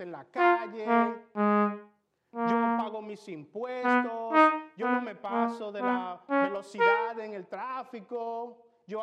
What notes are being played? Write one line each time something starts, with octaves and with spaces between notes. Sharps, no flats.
F4
A#3
G#3
A#3
B3
D#4
B3
A#3
B3
C#4
A#4